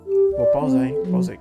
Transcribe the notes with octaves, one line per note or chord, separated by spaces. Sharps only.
G4
D5
C4
A4
F#3